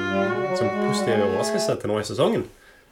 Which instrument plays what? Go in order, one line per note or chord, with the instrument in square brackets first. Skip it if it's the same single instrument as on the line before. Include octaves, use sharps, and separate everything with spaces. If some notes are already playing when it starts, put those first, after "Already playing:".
Already playing: [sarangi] F4
[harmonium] G3
[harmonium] G#3 [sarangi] F#4
[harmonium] G3
F#3
G3
G#3
G3
G#3
[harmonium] A3 [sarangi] G#4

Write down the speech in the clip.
som positive overraskelser til nå i sesongen.